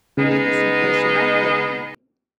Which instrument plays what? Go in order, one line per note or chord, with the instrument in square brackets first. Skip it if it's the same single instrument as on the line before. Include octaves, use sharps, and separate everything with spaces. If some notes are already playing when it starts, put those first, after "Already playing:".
[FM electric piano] C#3 [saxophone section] G#3 B3 D#4